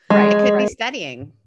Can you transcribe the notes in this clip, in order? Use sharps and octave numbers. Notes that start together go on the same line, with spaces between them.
G#3